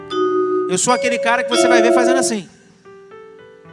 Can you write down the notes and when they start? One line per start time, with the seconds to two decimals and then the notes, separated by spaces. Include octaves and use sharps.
0.10 D#4 F#4 D#6
0.89 C#5
1.52 E4 F4 C#5 E5 F5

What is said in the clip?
Eu sou aquele cara que você vai ver fazendo assim.